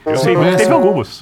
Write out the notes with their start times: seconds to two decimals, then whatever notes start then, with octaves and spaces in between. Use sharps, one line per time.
0.06 D#3
0.16 C3
0.25 A#3
0.35 F3
0.44 F#3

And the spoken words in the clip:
Eu Você sei um que conhece? teve algumas.